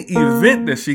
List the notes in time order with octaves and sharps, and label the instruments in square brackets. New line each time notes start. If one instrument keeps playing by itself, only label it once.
[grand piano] A#3 A#4